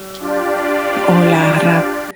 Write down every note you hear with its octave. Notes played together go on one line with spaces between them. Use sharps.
D4 F4 G4 D5